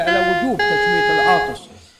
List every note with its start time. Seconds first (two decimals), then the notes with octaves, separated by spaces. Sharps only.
0.08 F4
0.60 G#4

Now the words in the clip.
على وجوب تشميت العاطس.